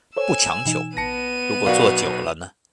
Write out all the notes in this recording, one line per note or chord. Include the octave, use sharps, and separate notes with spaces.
A4 C5 C#5 G#5 E6
B2 E3 D#4
A1 B3 A5 A#6 C#7 D#7
B1 F#4 A#4 D5 F5